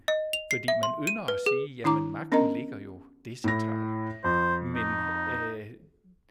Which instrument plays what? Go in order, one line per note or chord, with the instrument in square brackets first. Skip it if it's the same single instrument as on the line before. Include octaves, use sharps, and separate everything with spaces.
[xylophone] D#5
F7
C7
E5
C6
D#7
B4
G#4
[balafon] D#3 D4 E4 A#5 D6
B3 C#4 D4 A#4 D#5 A#5
[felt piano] A2 E4 A#6
[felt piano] F2 [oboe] C5
[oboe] D#4